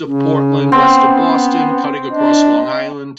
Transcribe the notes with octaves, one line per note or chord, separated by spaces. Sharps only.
C#3 C#4
B3 C4
D4 D#5